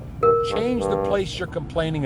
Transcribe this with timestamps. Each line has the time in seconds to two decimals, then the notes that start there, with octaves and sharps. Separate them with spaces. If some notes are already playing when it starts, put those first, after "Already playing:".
0.22 G2 A#4
0.50 G2
0.78 G2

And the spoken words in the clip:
Change the place you're complaining